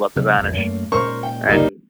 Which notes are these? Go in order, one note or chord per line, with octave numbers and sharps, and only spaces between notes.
C3 F#3 G3
A#1 F2 B2
F#2 A3 A#3
A#2 G#3 C#4 A#4 C5 C#6
G5
G1 C#2 A#2 G3 A#3 D#4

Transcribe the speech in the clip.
Left to Vanish, and